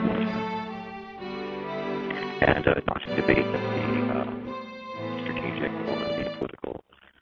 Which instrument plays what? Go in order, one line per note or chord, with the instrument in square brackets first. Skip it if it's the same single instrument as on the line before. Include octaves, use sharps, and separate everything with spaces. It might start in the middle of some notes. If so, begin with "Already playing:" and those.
Already playing: [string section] A2 F#3 A3
A4
G4
D3 G3 B3 F#4
E4
F#4
A2 G3 B3 D5
C5
C5
A2 E3 B3
D5